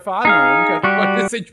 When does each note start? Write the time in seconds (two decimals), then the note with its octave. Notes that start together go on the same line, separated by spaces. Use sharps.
0.25 D#4 G#4 F5
0.83 G3 F#4 G4